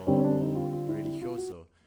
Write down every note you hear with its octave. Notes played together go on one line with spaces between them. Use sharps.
D3 G3 C4 C#4
C#4
D4
D#4
F4
F4
E4
E4
F4
F#4